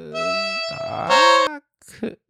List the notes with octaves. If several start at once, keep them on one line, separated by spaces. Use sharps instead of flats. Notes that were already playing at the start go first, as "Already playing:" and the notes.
E5
C5 C#5 A#5